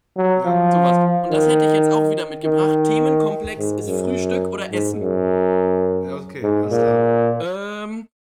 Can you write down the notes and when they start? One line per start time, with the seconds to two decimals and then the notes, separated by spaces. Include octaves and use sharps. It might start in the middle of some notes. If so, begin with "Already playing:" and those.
0.17 F#3
0.45 F3
1.31 D#3
2.45 D#3
3.58 G#2
3.87 F#2
4.72 G#2
5.01 F#2
6.43 G#2
6.71 A#2